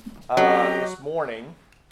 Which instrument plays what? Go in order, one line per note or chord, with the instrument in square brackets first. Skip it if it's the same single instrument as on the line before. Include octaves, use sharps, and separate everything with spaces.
[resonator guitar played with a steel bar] F#3 [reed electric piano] C4 C#4 A4 [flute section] G4 D#5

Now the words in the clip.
uh, this morning.